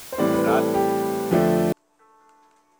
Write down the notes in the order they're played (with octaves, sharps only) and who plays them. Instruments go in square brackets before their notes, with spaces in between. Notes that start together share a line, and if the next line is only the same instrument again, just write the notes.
[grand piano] C5
A2 E3 G3 C4 D5
B4
A4
G4
F2 D3 F3 A3 D4